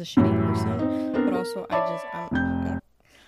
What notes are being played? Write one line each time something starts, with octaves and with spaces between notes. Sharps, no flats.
F#2 A2 E3 G3
C4 D#4
B3 C4 D4 A#4
A#4
C#5 D5 E5 A5 B5 D6
F1 F2 G6